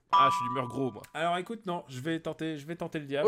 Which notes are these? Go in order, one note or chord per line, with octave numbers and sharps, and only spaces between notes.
B5 D6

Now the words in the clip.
ah, je suis d'humeur gros moi. Alors écoute, non, je vais tenter, je vais tenter le diable.